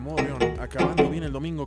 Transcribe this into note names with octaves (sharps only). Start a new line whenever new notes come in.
C2 G3 G#3 E5 G#5 A#5
A#2 G#3 F#4 A#5
F3 F#3 G#3 C#4 F4 G4
F2 D3 F#3 G#3 C4 D#4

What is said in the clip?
modo avión, acabando bien el domingo